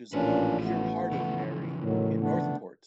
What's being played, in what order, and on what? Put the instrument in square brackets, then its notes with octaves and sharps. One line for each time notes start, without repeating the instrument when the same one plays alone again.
[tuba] A1 [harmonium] A#2 C#4 D4 [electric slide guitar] F3 F4 B4
[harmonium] A3 B3
[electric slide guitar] C#3 E3 F3
[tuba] A2 [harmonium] D#3 F#3
[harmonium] A3 B3 D4